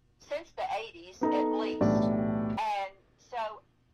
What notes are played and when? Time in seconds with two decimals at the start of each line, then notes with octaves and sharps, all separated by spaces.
1.21 B3 D#4 A4
1.81 B1 A2 E3 D4 G4 D5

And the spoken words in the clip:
since the 80s at least. And so